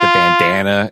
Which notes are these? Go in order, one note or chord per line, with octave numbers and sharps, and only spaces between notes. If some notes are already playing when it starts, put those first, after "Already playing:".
Already playing: F4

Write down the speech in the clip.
the bandana,